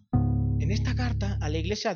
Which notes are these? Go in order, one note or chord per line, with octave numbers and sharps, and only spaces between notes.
C#2 G#2 C#3 B3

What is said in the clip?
en esta carta a la iglesia